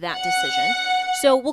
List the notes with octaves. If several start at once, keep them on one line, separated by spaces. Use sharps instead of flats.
F#5